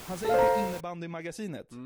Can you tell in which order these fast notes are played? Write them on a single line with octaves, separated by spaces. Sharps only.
A4 F5 C5 A#5